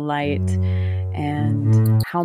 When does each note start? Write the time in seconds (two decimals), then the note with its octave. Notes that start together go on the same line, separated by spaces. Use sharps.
0.20 F#2
1.37 A2
1.66 A2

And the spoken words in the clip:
light and how